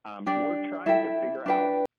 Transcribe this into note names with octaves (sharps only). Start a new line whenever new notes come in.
D4 G4 D5 G5
E4 A4 E5 G5
D4 B4 G5